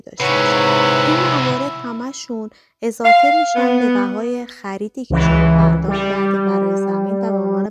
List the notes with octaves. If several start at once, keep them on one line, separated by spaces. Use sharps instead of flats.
G#2 C3 C#4 E4 B4 C#5 F#5
F5
B3
C#2 E3
G3